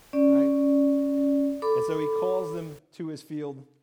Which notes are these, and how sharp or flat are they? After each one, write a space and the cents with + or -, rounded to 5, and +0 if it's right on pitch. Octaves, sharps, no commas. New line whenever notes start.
C#4 +0 D5 +0
A4 +0 B5 +10 D6 +0